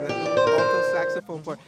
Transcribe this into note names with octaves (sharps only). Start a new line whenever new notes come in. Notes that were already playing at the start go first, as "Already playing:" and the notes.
Already playing: D#2 D3 F3
G4
D5
C5
A#4
C5